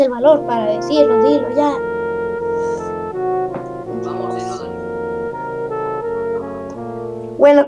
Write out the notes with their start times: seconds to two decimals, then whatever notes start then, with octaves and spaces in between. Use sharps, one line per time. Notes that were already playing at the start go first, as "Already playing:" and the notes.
0.20 C3 D#3 A#3 F4
0.93 A2 F#3 A#3 A4
1.30 A#4
1.66 F2 D#3 F#3 A3 A#4
2.38 F2 D#3 A3 A#4
2.75 A4
3.11 C3 D#3 F#3 F#4
3.47 F4
3.84 A#2 F3 A#3 F#4
4.57 F2 D#3 F#3 A#3 A#4
5.29 C3 D#3 F#3 A#4
5.66 A4
6.01 F#2 C#3 A3 A#4
6.38 C#4
6.74 A#2 A3 A#3